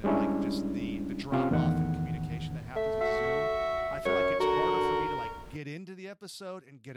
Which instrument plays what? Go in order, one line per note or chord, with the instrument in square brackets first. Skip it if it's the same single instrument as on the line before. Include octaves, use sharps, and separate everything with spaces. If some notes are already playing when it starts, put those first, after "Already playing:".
[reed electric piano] G3 G#3 C#4 D4 E4
C3 C#4 F4 F5
E2 A2 D#3 F#5
[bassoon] A3 [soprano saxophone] E5
[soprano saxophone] F#4 [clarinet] E5
[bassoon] F#2 [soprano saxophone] C#5
[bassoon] D3 [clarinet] F#4 [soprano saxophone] A#4